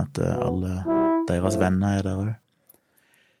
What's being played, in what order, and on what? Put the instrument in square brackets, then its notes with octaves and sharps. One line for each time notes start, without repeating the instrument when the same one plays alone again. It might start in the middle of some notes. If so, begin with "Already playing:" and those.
[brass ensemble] B2 B3
B2 G3 B3 E4
A2 F3 A3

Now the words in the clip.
at eh, alle deres venner er der òg.